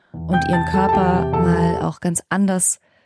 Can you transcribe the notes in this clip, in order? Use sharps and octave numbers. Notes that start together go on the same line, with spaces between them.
E2
C3 G5 G6
E2 A5 A6
G3 A4 A5
A5
E2 G4 G5
C3
E2 A4 A5
G3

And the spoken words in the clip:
und ihren Körper mal auch ganz anders